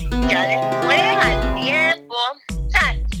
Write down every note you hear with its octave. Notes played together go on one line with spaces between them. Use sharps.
B3
C3 C4
C3
G#3
G4
C3 F4
C3 G4
G#4
F3
B4
G3 C4
G3 C4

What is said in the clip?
ya después, al tiempo, o sea,